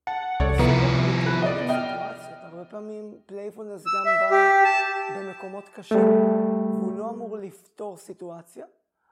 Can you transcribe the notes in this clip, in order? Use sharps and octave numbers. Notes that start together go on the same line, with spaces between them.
F#5 A5
C#2 A4 C#5 D5
C3 F3 B3 E4 A#5 C#7
B4
D5 D#5
D#5 G5 F6
E6
E5
G4
A5
G3 A3